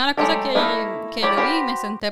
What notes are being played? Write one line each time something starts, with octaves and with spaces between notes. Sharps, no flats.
F#3 G#3 A3 G4 A4
A3 A#3 D#4 E4 B4
E4 G4 C#5 D5
F#4 G4 B4 C5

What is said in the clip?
de las cosas que, que yo vi, me senté